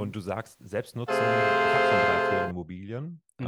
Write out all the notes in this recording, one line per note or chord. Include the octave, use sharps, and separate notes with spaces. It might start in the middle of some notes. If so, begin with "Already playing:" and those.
C3 A3 G#4 A4 C5 F5